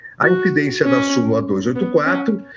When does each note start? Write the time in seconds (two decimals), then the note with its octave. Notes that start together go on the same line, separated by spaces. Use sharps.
0.23 F#4
0.84 C#4
1.76 B3
2.06 C#4